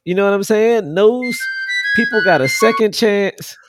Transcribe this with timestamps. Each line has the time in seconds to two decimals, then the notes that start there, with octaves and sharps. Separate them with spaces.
1.22 C7
1.40 G6
1.67 B6
1.83 G#6
2.11 F#6
2.44 C7
2.60 C#6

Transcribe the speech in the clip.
You know what I'm saying? Those people got a second chance.